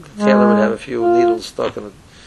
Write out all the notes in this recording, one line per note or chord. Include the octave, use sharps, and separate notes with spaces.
G#3
F4